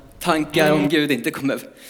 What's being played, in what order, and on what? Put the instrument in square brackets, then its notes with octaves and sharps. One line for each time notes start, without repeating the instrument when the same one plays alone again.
[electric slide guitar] D#3 [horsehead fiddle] F#3 G4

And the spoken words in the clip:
tankar om Gud inte kommer